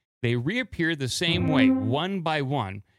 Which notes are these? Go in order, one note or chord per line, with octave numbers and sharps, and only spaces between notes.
E3
G2
C4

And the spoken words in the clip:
they reappeared the same way, one by one,